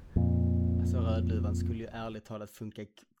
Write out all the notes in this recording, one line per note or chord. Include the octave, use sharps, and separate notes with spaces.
F2 A#2